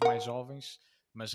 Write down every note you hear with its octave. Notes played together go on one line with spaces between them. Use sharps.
A#4 F#5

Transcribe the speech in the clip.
mais jovens mas